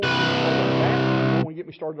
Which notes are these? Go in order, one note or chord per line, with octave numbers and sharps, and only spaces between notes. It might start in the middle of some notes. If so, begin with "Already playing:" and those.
C2 B4